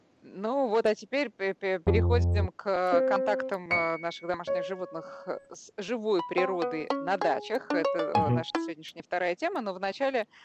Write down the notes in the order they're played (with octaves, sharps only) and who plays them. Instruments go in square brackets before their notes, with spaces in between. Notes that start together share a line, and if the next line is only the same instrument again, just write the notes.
[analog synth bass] F2
[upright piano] C4
C#7
C#5
[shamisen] B5
C4
B3
C#4
G#4
D4
C#5
D5
G#5
E4